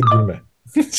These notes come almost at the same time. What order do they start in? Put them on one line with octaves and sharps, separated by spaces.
D#6 D6 D#5